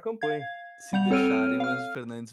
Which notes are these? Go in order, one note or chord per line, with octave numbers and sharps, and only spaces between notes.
F5 G#6
G3 F#5 G6 F7
C4 A4 C#5 F6 D7 D#7
F5 F6